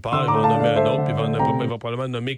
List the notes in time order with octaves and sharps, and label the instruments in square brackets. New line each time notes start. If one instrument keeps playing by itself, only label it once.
[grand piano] D3 [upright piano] C6 E6
[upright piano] A#5 D6
[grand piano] A3
[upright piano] F5 A5
[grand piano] D4
[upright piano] D5 F5
[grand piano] A4 [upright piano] C5 E5
[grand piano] D3
A3
[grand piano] C3 [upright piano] G5 A#5